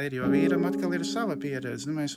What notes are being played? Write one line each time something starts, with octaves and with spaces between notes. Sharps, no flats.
G3 G#3 C#4 G#4